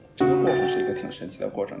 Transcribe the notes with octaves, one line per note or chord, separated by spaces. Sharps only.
C#3 F#4
G5 A6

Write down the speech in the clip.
这个过程是一个挺神奇的过程。